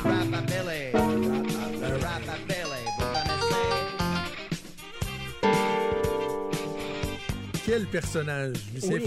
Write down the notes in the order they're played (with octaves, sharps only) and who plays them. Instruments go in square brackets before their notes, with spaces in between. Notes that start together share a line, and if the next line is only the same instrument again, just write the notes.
[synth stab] A2 C3 E4
A3 D#4 F#4 A#4
[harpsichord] C#5
G#5
B2
G5
G4
A#4
A#3
G4
F3
F4
[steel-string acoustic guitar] G3 A#3 D4 A4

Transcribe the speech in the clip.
Rapabilly. Le Rapabilly, vous connaissez? Quel personnage, Lucien Oui.